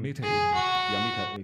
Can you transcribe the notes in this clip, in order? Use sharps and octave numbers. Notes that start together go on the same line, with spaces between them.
G#4
F#4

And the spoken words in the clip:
Metaebene. Ja, Meta, äh,